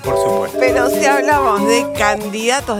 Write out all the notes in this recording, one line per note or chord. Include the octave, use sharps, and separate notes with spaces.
G4 B4 C#5 E5 G5 B5
D4 G4 G#4 D#5 E5
G4 A#5 C6
C#4 C#5 B5
D5
C#5 G5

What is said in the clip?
por supuesto. Pero si hablamos de candidatos